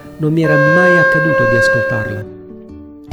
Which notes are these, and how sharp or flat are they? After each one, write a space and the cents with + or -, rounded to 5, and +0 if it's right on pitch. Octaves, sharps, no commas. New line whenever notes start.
C5 +35
C5 +40